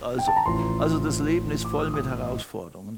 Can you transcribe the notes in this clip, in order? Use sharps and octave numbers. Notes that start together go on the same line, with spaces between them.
G5
A5
A#5
A1 A2 F3 C6
D6
D#6
D#6
D#5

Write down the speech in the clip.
Also, also das Leben ist voll mit Herausforderungen.